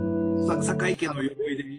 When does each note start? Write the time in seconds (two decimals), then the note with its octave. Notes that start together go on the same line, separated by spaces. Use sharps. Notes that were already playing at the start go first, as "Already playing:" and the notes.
Already playing: G2 F#3 A3 E4 B4
0.52 D3 F#3 A3